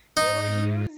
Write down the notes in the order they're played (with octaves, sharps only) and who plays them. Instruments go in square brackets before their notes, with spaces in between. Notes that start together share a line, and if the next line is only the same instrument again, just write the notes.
[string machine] G#2 [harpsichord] D#4